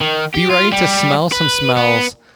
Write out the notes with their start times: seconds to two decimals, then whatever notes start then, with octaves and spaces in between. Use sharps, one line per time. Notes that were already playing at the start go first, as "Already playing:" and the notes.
0.01 D#3
0.35 G4
0.51 F4
0.72 G3
1.32 B4
1.77 B3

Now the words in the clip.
be ready to smell some smells